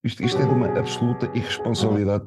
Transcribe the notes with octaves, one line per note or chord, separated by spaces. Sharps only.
F#4
B2 F#3 G4
G#4
G#4
G#4
A#2 G3 F#4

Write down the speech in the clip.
Isto, isto, é de uma absoluta irresponsabilidade